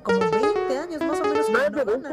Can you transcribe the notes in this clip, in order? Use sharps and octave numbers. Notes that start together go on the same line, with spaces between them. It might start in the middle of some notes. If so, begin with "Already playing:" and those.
A#4
A4
A4
G#4
F#4
E4
F#4
G#4
A4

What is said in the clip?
como 20 años más o menos que no de 20 ganan.